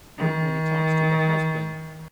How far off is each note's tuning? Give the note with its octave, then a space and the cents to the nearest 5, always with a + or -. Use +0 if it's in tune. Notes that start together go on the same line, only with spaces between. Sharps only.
D#3 +30